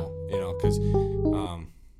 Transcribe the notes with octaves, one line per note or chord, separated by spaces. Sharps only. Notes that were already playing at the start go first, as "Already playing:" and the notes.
Already playing: F2 D#3 B4
B4
G#1 G#2 D#3 G3 G#4
G4
D#4